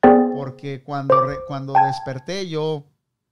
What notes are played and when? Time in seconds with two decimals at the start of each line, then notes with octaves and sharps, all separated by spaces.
0.03 B3 G#4 C5 D5 G5 A6
1.10 C5 D6
1.75 G5 A5 G#6